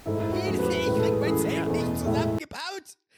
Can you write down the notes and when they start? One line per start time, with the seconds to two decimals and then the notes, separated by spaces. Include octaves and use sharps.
0.06 G#2 D#3 A3 E4
0.20 E4
0.32 F#4
0.47 E2 C#3 F#3 A3 G#4
0.59 B4
0.73 B4
0.86 A2 E3 G#3 B4
0.99 A4
1.13 G#4
1.26 F#2 E3 A3 G#4
1.66 E2 B2 A3
2.06 A2 G#3 E4